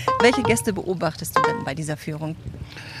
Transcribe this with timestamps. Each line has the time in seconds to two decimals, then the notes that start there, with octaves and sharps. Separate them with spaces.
0.08 C5
0.20 A#4
0.33 G#4
0.45 A#4
1.36 C5
1.44 A#4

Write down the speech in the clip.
Welche Gäste beobachtest du denn bei dieser Führung?